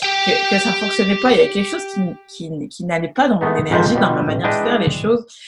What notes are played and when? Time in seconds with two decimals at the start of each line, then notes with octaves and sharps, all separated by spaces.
0.02 G4 G5
3.41 G#3 A3 B3 D#4
3.70 F2 G#2 F3 B4 C5
3.95 B2 F3 G3
4.27 A1
4.44 G#3 D4 E4 B4 D#5 G5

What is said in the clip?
que, que ça fonctionnait pas. Il y a quelque chose qui, qui, n'allait pas dans mon énergie, dans ma manière de faire les choses.